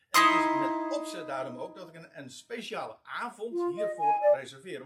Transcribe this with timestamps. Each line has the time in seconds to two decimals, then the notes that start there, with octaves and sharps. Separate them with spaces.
0.14 D#4 E4 C6 D#6
3.52 F4
3.76 D#5
3.99 G#5
4.21 D5